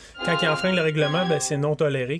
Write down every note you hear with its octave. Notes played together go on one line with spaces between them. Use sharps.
C4 F4 G#4 F6
C4 G4 G#6